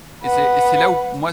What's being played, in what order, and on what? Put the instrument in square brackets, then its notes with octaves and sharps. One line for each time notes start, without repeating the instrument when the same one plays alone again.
[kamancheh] B4 F#5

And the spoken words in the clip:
Et c'est là où moi